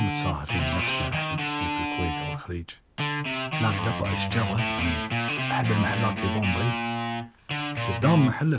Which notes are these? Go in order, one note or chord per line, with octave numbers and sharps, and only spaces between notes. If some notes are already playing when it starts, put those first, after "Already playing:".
Already playing: D3
A#2
C3
A2
A#2
C3
D#3
D3
D3
C3
D#3
G2
F2
G2
G2
A2
A#2
A2
A#2
D3
C3
F2
A2
G2
A2
A#2
D3
A#2
A2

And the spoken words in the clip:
متساهلين نفسنا إحنا في الكويت أو الخليج. هناك قطع شجره يعني أحد المحلات في بومبي قدام محله